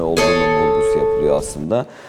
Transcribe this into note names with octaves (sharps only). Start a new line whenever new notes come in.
G#4 A4 C#5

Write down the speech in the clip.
olduğunun vurgusu yapılıyor aslında.